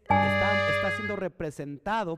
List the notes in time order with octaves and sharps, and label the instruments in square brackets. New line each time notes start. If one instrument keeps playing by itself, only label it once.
[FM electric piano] G2 [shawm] G#4 [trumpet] D5 [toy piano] D#5 G#5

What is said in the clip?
está, está siendo representado